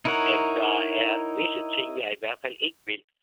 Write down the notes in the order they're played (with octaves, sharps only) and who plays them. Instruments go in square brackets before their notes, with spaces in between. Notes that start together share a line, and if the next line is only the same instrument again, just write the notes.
[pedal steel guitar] D#4 E4 A#4 C#5 F#5